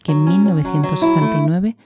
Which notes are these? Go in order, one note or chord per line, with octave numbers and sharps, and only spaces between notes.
F#3
C#4
C#4
F#3
F#3
E4
A3